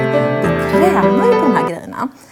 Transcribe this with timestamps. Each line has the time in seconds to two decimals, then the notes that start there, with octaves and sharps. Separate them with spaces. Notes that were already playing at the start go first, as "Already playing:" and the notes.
Already playing: C3 A3
0.13 D4
0.44 E2
0.73 G3
1.03 G3 B3
1.32 A4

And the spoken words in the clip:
Mm. Vi tränar ju på de här grejerna.